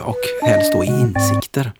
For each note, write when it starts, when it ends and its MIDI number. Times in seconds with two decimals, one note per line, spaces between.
0.10 0.40 71
0.42 0.84 62
0.42 0.83 75
0.87 1.05 48
0.87 1.05 56
0.87 1.05 66
1.16 1.40 44
1.16 1.40 60
1.16 1.40 74
1.16 1.37 85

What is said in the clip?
och helst då i insikter.